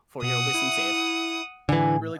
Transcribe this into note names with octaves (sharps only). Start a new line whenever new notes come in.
B2 F#5 D#6
E4
A2 D3 E3 G#4 G#5